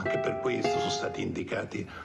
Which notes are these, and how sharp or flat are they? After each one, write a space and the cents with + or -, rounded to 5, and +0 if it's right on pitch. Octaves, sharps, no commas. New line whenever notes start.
G4 +0 E5 +0
G#4 +0 F5 +15 A5 +0